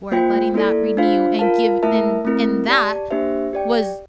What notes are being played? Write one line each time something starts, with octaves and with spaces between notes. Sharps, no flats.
A#3 F4 C5 G5
A#3 E4 A4 D5
D4 F4 C5 F5
F4 A#4 F5 A5
A3 E4 A#4 E5 A5
A3 C4 E4 A#4
G4 D5 A5
A#3 D4 G4 C5 E5
G4 D5 G5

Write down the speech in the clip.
word, letting Mhm. that renew and give, and and that was